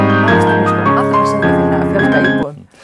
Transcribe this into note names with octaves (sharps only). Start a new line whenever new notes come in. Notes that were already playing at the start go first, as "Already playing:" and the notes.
Already playing: G#2 G3 C4 C#6 D#6
G6
G#2 F3 A#3 G#6
G6
D#6
C#3 G#3 C#4 C#6
C6
F2 C#3 F3 G#3 G#6
C#3 G#3 C4 G#6
G6
G#6